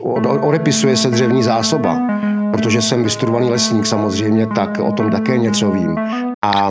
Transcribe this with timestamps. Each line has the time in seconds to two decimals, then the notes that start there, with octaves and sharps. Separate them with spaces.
0.16 A3
1.13 A3
1.61 A3
1.84 B3
2.09 G#3
2.23 G#3
2.57 A3
3.05 G#3
3.55 A3
4.51 G#3
5.00 A3
5.47 G#3
5.97 A3
6.13 B3